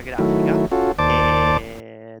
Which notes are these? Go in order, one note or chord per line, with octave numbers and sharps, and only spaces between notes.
D#3 F#3 A3 E4
C#4 F4 F#4 A4
D#2 C5 D5 A5 D6